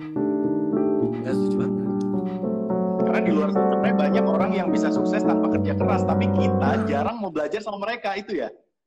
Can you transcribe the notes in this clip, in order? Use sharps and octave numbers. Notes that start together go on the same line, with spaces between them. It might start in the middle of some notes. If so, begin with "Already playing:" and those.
Already playing: D#3
A3 D4 G4
D#3
A3 D4 G4
A#2
G3 D4 G4
A#2
G3 D4 G4
F#3
A3 C4 F#4
F#3
A3 C4 F#4
G3
C4 F#4 A4 D5
G3
C4 F#4 A4 D5
F#3
A3 D#4
F#3
A3 D#4
G2
F#3 C4 F#4 A#4
G2
F#3 C4 F#4 A#4
A3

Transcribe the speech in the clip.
Nggak setuju banget. Karena di luar sana sebenarnya banyak orang yang bisa sukses tanpa kerja keras, tapi kita Nah. jarang mau belajar sama mereka itu ya.